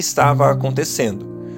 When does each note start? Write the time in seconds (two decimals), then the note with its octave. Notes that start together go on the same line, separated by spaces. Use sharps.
0.20 C3
0.47 G3